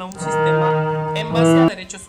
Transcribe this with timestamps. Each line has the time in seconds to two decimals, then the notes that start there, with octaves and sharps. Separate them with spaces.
0.19 D#3
1.31 E3